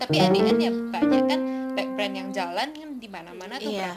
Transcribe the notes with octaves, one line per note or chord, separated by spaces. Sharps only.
D#3
F#3
G3
A3
A#3
D4
C4